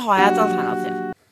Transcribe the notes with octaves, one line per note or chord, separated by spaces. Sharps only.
F#3 A#3 D4 F#4 G4